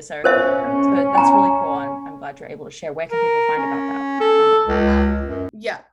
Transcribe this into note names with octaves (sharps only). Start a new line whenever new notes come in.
C#4 A#4 C5 E5
G#5 A#5
A#4
C#4
A4
C#2
F#2